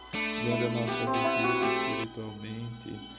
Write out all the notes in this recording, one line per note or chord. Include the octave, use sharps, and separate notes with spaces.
A3 D4
E4
B3 G4
C4
B3
E4
F#4
A3 G4